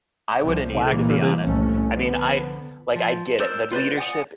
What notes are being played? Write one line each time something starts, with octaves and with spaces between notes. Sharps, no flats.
C2 C3 F3
A#2 C#3 E3 G3 G#3 A#3
C2 F2 A2 C3 A3 C#4
D3 F3 B3
F3
A#4 C5 D5 E6
F4 B4 C5 D5
D5 F#5 G#5 D#6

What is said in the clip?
I wouldn't either, to be this. honest. I mean, I like I get it. The leadership